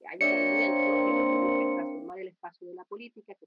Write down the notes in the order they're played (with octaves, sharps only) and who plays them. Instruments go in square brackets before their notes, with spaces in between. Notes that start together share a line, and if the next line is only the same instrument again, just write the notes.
[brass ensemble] A#3 C4 D4 [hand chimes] C#5 D5 E5 [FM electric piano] C#7